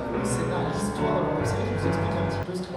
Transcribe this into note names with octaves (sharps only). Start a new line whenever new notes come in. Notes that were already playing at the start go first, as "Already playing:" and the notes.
Already playing: C2
B2 G#3 C#4
D2
D3 F#3
G1
F#2 C#3 E3